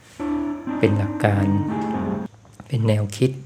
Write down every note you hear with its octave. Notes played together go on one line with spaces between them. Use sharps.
D4 E4 C#5
C4 D4 D#4
D3 D#4
A3 E4 G4 G#4
F#2 G3 A3 C4 G#4 C5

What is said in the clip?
เป็นหลักการเป็นแนวคิด